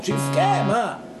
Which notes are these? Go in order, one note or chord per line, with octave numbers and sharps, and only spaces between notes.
C#3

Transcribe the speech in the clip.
שיבכה, מה?